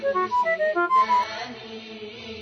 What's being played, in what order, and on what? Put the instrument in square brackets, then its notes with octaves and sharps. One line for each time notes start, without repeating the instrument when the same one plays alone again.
[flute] C#5
F#4
B5
E5
D#5
F4
C6
B5